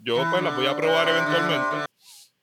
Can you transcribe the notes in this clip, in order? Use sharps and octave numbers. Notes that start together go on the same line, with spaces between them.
E3
D3
C3
C3
D3
C3
D3